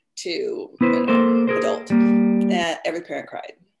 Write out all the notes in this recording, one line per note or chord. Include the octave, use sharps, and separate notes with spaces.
B3 E4 B4 C5
A#3 A4 A#4 C5
G#4 A#4 C5
G3 A#3